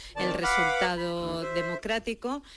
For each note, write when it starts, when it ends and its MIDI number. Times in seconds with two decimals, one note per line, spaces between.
0.16 0.37 48
0.16 0.37 51
0.16 0.37 74
0.16 0.37 81
0.43 0.85 71
0.43 0.85 77
0.43 0.85 78
0.43 0.85 83
0.43 0.85 86
0.97 1.11 83
1.19 1.35 39
1.42 1.77 72
1.42 1.77 76